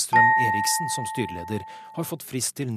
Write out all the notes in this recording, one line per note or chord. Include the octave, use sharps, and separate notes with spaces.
A5 A#6